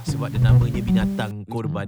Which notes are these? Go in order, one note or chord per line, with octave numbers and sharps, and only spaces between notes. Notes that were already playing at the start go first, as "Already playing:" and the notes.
C#3
B2
A2
B2
C#3
G3
F#3
G3